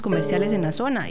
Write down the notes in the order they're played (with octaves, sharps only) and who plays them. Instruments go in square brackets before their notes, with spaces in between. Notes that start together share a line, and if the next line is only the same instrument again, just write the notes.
[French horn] D3 [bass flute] G#3 [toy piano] G#4 C#5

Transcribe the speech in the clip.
comerciales en la zona.